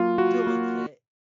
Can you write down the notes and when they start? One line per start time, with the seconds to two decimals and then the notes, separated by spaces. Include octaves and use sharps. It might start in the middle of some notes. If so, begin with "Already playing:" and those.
Already playing: F#3 A#3 F4
0.18 A#3 F#4
0.47 A#3